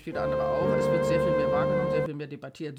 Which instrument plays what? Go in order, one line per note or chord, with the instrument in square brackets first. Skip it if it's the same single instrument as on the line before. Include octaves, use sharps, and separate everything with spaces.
[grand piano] D2 [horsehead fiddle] C5
[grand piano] D3 G3 A#3
D2
D3 G3 A#3